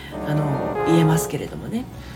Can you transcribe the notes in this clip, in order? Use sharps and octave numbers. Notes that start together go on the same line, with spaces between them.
F#3 G3 A3 D4 D#4
D2 D3 F3 G#4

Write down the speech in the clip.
あの言えますけれどもね。